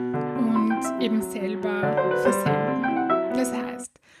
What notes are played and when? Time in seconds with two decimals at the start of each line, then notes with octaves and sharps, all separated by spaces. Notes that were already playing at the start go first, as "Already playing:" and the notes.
Already playing: B2
0.14 D3
0.35 C4
0.56 E4 C6
0.70 G5
0.77 C4
0.84 E5
0.98 F#3
1.20 F#3
1.40 F#3
1.62 F#3
1.83 D3 D5
1.97 C5
2.04 F#3
2.11 B4
2.25 G3 C5
2.46 D3
2.68 C4
2.83 E4 G5
2.96 F#5
3.09 F#3 E5
3.30 B3
3.52 B3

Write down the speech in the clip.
und eben selber versenden. Das heißt,